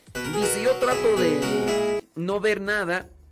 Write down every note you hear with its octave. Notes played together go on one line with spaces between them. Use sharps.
B2 B4
A#4
G#4
B2 F#4 A#4
F#3
F#4
B1 E4 G#4
B1 G#4 B4
G#3 F#4 A#4
A#2 E4 G#4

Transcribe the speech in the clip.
Dice, yo trato de no ver nada